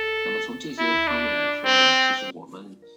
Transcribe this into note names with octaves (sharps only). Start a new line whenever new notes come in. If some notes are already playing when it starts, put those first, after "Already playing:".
Already playing: A4
E4
D4
C4